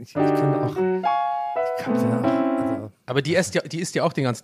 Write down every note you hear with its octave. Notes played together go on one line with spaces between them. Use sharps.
D3 D4 D#4 F#4 G4
F#3 F#4
F5 G#5 C#6
B4 E5 F#5
B2 A3 B3 C4
C4 C#4 E4